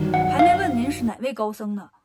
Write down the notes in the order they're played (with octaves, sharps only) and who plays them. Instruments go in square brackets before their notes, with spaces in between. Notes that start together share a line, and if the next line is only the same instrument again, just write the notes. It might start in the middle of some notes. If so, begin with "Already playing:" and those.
Already playing: [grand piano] G2 D#3 F#3
[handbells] F#5
F5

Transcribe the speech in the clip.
还没问您是哪位高僧呢？